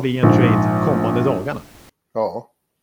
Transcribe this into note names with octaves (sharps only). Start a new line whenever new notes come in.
A#1 G#2